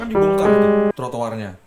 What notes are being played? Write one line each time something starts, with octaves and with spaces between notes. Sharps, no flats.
G3
G#3